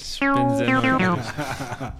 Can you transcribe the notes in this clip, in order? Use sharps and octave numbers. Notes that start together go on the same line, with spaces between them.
C#4
C4
C4
F#3
F3